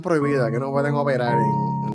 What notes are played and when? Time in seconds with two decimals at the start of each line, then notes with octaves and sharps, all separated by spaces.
0.22 C#3 A#3 C#6
0.75 C#3 A#3
1.27 C#3 F3 G#3 A#5